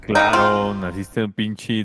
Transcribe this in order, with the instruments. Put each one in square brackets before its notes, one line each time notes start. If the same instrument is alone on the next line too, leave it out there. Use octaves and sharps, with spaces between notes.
[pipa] C3 G3 A#3 D#4
C4 F4